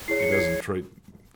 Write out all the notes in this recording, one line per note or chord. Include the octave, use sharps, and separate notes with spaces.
E4 G#4 C#5 C7
C#7
G#6 C7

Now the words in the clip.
he doesn't treat